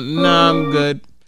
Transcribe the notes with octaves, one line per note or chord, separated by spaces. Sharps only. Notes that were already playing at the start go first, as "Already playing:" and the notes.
C#4 A#4 D6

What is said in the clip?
Nah, I'm good.